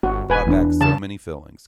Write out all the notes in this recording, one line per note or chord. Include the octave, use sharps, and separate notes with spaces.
G1 F#4
E1 B4 G#5
E2 B3 D4
C#3 A5